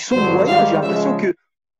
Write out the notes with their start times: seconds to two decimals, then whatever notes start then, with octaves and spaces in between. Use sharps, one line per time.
0.11 G#1 G2 D3 F#3 C5
0.47 G#2 D#3 G3 F5
0.82 C#3 F3 G#3 E5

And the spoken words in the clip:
sont moyens. J'ai l'impression que,